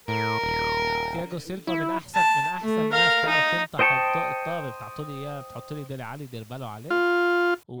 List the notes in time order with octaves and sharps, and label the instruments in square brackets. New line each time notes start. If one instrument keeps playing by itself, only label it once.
[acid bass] A2 [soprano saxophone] A#4
[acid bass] D#1
E4
[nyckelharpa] A5
A3
A#4 F5
D#4
[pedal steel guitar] C5 D#5 G5 A5 C#6
[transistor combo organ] F4